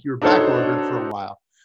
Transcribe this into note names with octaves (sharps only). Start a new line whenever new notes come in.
D4 D#4 F#4 A4 C5 C#5